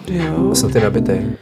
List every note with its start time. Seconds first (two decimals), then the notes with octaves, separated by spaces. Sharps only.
0.07 D2
0.36 C3 G3 C4 E4
0.65 C2
0.94 B2 A3 D4